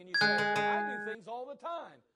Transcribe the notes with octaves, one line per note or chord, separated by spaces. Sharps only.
G#6
G#3 F#6
G#3
G#3